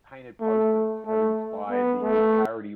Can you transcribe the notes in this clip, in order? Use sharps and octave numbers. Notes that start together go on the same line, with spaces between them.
A3
A3
B3
A3